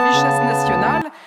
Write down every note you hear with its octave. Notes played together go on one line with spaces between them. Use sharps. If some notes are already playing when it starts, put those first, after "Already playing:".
Already playing: B3 A5
C#3
B3
D2